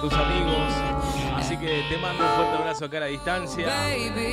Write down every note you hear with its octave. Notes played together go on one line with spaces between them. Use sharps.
G#1 D3 C#4 F#4 G4
D4
C3
A#4 C5
E4 A4 F5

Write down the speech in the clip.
tus amigos. Así que te mando un fuerte abrazo acá a la distancia.